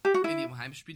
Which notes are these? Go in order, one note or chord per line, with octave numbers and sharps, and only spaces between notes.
G4
F#4
E4